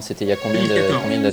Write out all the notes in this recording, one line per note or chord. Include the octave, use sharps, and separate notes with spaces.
C#5
C#4